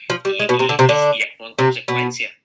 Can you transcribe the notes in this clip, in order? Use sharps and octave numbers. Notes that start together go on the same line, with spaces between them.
F3
G3
G#3
B2 B3
C3 C4
D3 D4
C3 C4
D3 D4
C3 C4
B2 B3